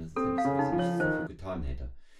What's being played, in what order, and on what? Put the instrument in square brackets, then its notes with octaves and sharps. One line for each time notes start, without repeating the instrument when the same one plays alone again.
[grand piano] C4 [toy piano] A4
[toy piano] F5
[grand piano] C#3
[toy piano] D#4
[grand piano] F3
[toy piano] C#5
[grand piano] D#3 [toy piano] C5